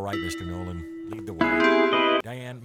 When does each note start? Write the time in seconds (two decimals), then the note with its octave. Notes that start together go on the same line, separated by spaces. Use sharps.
0.13 E4
1.41 B3 E4 G#4
1.60 C4 G4
1.93 E4 B4 D#5